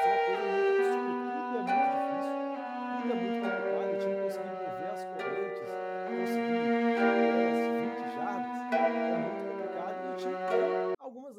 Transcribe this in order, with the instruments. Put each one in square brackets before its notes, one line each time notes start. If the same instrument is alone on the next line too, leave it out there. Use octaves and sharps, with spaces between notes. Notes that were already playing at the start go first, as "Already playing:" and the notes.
Already playing: [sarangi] A#4 [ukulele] B4 E5 G5
[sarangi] G4
B3
B3
[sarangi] C#4 [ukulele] B4 D5 G5
[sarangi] B3
A#3
[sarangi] G3 [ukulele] A#4 C#5 F#5
[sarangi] F#3
[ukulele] G4 A#4 D5
[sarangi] F#3
A#3
[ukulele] E4 G4 A#4 D5
[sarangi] B3
[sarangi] A#3 [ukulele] E4 B4 E5 G5
[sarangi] G3
F#3
[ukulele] F#4 A#4 E5